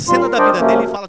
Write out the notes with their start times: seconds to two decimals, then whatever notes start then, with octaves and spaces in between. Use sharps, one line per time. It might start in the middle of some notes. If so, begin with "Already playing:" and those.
0.09 A#2 G3 F4 C6
0.23 A#4
0.38 D4 A#4 C5 D5 D#5 G5
0.58 F#2 C3 A3 A#3 C#4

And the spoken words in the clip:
cena da vida dele e fala: